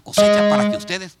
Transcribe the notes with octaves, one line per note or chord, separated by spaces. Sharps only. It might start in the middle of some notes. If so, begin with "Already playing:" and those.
G#3 D#5